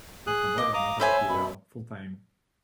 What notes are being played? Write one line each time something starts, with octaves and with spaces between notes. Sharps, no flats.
G#4 D#6 F#6
A#3 D#5 D6
F5 A#5 D6 D#6
A4 C5 C#5 E5 G#5 B5
F#2 B2 B5